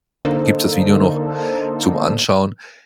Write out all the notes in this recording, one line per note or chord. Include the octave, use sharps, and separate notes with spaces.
D3 A#3 D4 D#4 A4 C5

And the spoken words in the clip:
Gibt das Video noch zum Anschauen.